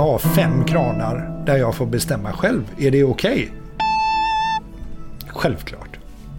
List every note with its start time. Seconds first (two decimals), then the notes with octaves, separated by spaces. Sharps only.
0.23 D#3 E3 C4 C#4 E4
0.71 E5
3.80 A5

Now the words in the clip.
ha fem kranar där jag får bestämma själv. Är det okej? Självklart.